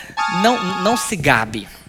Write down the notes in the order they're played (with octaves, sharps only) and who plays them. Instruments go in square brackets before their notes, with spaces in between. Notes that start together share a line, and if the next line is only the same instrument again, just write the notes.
[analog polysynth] G#5 A5 C#6 D#6 F6 G#6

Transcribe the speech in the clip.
não, não se gabe,